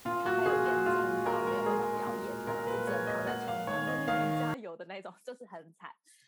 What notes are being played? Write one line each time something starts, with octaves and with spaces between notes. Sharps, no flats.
A#2 F4
F#4
A#2 G#4
F#4
G#3 F4
G#3 A#4
A#4
G#3 G#4
A#2
A#2 A#4
B4
G#3 C#5
D#5
A#3 F#5
F5
D#3 C#5
D#5
D#3 F5